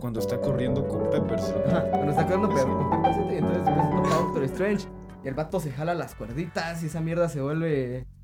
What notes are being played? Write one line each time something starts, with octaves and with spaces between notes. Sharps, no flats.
G2 B4
C#5
G2 D5
B4
G2 A4
B4
E3 C#5
A4
B4
F#2 C#5
E5
G3 C#5
D5
F#2 E5
G3 F#5
F#2 G5
B5
G3
B5
F#2 B5
B5
E3 A5
G5
F#3
F#2
D3 G5
A5
F#3 B5
C#6
B5